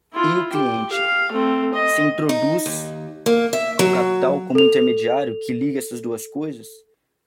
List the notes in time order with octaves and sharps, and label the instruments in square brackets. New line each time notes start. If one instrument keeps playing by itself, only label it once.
[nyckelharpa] E4 F4
G4
F5
A3 C4
D#5
[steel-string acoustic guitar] D#4
D#2
A#3
E5
F#3
[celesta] A4 F7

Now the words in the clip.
e o cliente se introduz o capital como intermediário que liga essas duas coisas,